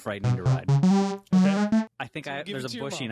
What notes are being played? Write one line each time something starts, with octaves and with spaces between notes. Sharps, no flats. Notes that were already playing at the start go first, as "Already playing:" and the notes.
B2
C3
C#3
F#3
G3
F#3
G3
G#3
A3